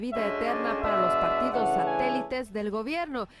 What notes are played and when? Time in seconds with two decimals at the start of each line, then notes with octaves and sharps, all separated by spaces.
0.12 F#2 D3 G#3 C#4 E5
0.47 D5
0.81 B2 G#3 D4 E5
1.51 C#3 E3 A3 D4 F#5
1.87 G#5